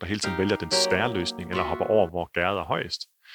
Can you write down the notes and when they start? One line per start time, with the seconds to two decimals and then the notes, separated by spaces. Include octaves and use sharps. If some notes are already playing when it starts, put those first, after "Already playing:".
0.23 D#4 G4 F5
0.71 F#3 A#3 G4
1.53 F4 F#4 E5